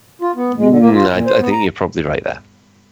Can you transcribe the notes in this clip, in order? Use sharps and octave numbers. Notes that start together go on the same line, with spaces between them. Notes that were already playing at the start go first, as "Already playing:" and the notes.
F4
B3
G#3
D3
A#3
F4
A#2
C5
B3
A#5